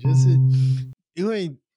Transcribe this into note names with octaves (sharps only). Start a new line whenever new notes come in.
C3